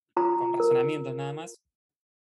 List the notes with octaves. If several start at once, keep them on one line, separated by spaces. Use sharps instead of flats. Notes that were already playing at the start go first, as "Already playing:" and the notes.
F4 A#5
A#4